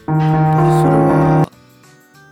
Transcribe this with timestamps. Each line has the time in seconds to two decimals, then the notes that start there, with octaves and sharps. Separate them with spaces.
0.08 D#3
0.34 D#3
0.58 F4
0.84 C#4
1.09 D#3